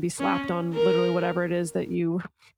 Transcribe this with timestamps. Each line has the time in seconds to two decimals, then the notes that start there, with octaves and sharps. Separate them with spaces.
0.20 C#4
0.74 A#4